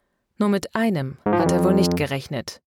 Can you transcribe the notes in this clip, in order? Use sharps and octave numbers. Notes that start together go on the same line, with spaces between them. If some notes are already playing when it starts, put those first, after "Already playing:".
G#2
F3
E3
F2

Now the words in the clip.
Nur mit einem hat er wohl nicht gerechnet.